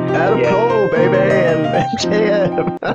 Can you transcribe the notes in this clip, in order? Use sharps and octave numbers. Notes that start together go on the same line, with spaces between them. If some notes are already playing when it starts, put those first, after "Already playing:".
Already playing: C3 F3 C4 D#4
G4
A#4
A#4
C5
C3 D#3 A#3 A#4
C5
D#5
D#5
F5
G5
F3 C4 D#4
G5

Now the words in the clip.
Adam Yeah. Cole, baby, and MJF.